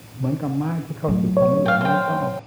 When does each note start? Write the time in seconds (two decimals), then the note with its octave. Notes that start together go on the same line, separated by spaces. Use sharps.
1.07 A2 F#3
1.37 C#5
1.65 F5 G5
1.81 C5 G5